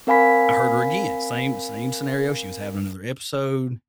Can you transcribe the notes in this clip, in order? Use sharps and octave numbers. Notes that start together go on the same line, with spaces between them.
C4 A#4 F5 G#5 B5 B6